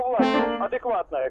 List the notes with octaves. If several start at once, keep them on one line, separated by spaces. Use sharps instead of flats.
A3 C4
D4
A#3